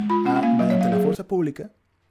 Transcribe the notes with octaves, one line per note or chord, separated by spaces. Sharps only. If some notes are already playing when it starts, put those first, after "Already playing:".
Already playing: G#3
F4 B5
C#4 F#5
F#5
A#3 F5
F#3 D#5
F#3 C#5
F5
F#3 G#4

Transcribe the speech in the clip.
a, mediante la fuerza pública,